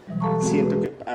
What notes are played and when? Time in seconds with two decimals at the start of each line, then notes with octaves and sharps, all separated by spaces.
0.07 B2 E3 F#3 G3
0.20 G4 A4 F5 A5 A#5 C#6
0.40 G#3 B3 C4 F#4 G#4
0.62 G4 B4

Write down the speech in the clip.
siento que